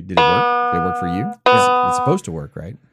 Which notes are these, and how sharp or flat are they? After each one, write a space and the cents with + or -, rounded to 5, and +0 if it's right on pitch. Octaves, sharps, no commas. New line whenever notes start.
B3 -30
B3 +15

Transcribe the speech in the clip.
Did it work? Did it work for you? Yeah. It's, it's supposed to work, right?